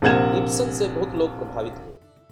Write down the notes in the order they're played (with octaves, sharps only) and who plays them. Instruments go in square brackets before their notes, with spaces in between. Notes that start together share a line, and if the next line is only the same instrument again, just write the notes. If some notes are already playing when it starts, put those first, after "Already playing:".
[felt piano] A#1 C3 A#4 F#5 G#6 E7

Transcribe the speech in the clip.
इब्सन से बहुत लोग प्रभावित हुए।